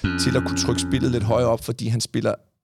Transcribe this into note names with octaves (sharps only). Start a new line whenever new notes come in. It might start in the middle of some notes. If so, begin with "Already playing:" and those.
F2 C#4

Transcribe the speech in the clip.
til at kunne trykke spillet lidt højere op, fordi han spiller